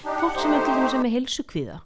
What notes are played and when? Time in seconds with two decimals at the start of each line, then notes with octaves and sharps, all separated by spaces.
0.04 D4 D#4 G4
0.19 F#5
0.36 A3 D#4 G4 C5